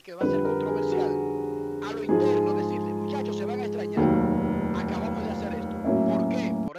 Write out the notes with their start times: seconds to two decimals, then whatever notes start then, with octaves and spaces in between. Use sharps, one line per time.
0.21 F2 D3 G3 B4
0.45 A#4
0.68 G#4
0.91 F#4
2.08 G#2 F3 G#3 G#4
3.97 F1 D#2 D#3 F#3
5.84 A2 F#3 A#3 C#4 E4